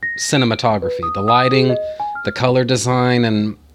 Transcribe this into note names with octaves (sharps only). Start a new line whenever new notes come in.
A#6
D7
B4
D#6
D#6
G#4
D#5
G#5
F6